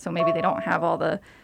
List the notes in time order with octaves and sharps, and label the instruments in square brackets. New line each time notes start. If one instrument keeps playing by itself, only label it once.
[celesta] E5 C#6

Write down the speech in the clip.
So maybe they don't have all the